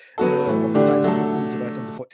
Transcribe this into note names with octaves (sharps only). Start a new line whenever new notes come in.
F#3 B3 F#4 A4
A2 E3 A3
D3 A3 D4 G4
F#3 A3 D4 A4